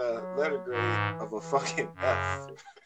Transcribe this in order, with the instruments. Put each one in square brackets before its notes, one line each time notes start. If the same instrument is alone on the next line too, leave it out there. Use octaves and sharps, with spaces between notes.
[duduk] F#3
[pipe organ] G#2 [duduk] E3
[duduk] E3
[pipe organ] F#2 [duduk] C#3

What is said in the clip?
a letter grade of a fucking F.